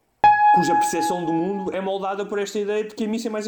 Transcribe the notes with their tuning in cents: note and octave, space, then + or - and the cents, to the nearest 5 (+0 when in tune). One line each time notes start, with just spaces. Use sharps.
G#5 +10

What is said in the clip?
cuja percepção do mundo é moldada por esta ideia de que a missa é mais